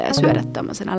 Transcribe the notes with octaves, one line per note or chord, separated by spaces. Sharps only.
C#4
D3
D#4
B2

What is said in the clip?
ja syödä tämmöisenä